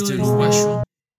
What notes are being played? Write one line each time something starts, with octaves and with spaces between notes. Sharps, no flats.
B2 G#3